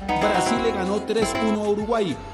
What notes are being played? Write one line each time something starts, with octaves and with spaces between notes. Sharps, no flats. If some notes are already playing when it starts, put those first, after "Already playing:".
Already playing: G3
B3 D#4
C4 E4
D#4 F#4
C4 E4
C4 E4
C4 E4